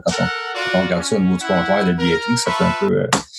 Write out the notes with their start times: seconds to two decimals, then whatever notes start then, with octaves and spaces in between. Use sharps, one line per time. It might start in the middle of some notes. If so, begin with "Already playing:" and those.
0.11 A4 A#4 F#5
0.54 F4 F#4 D5
0.99 C#4
1.40 E4 F#5
1.99 A#4
2.46 F4 B4 E5 A5 B5 C#6